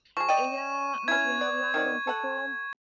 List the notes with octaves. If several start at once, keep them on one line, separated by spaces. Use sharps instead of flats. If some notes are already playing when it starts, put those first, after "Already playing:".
F3 G#4 C#6
D5 D#5 G5 D#7
C#4 E4 G#6
D5
D#3 F#3 D5
A4 F#5